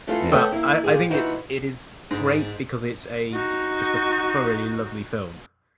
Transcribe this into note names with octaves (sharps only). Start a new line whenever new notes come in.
E3 A3 B3 E4 F4
A3 B3 C#5 G5
A#3 E4
A#2 G4 G#4
A#2 E3 D#4 E4 F#4
G#2
D#4 F#4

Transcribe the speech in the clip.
Yeah. But I, I think it's it is great because it's a just a thoroughly lovely film.